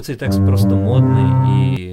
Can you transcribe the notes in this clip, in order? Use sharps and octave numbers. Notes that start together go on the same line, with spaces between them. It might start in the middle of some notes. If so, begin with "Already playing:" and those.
G2
G2
C3